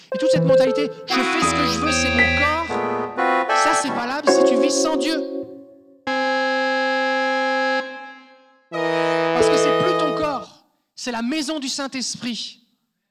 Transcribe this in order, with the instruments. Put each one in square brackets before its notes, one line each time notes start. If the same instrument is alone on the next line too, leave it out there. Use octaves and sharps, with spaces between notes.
[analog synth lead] C5
E3
C5
A4
[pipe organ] C4 E4 F5 [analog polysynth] F#4 D#6
[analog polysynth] E2 [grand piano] D#6
[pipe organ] C5 C#5 G5
[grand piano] B6
[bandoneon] A#2 G#3 A3 B3
C4 F4 F#4 B4
A4 D5 E5 G5 G#5
B2 E3 G3 C#4
[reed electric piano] C#4 E4 F#4 C5 C#5
[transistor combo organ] C4 G#5
[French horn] E3 [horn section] A#4 D#5
[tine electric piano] A4 [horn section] D#5